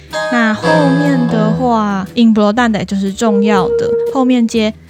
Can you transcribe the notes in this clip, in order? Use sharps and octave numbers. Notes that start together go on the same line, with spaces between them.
D#4 D#5 G#5 C6
E3 F3 C#4 G#4 A4 C5
E2
A#4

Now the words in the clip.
那后面的话，importante 就是重要的，后面接